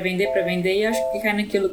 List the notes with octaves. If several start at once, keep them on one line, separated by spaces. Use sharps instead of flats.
C5 E5 A5
C5 E5 A5